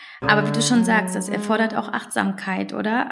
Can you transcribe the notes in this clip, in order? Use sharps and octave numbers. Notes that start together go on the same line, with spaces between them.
D3
F#3
G#3